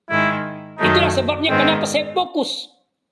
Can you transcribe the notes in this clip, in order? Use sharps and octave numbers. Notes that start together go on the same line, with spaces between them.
G#2 D#3 G#3 E4
F#2 D#3 F#3 A3 D#4
G#2 D#3 G#3 B3 C4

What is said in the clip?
Itulah sebabnya kenapa saya fokus